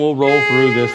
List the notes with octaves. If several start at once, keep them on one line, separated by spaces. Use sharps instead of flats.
G#4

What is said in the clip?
We'll roll through this.